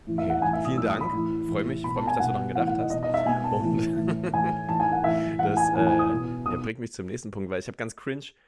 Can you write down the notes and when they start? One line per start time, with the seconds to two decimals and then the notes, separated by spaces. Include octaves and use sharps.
0.07 A2 E3
0.18 E5
0.30 F#5
0.42 A2 E3 G#5
0.53 E5
0.65 D#6
0.77 A2 E3 E6
0.90 D#6
1.01 B5
1.13 A2 E3
1.48 A2 E3
1.84 B2 B5
1.96 A5
2.07 G#5
2.20 B2 F#5
2.55 A2 E3 F#5
2.68 F#5
2.79 D#5
2.90 B2 D#5
3.03 D#5
3.14 E5
3.26 B2 G#5
3.44 A5
3.62 A2 E3
3.97 A2 E3
4.33 A2 E3 G#5
4.69 A2 E3 A5
4.80 G#5
4.92 F#5
5.04 A2 E3 E5
5.39 E3 F#5
5.42 A2
5.57 G#5
5.75 A2 E3 G#5
5.87 G#5
5.99 D#6
6.11 B2
6.46 B2 D#6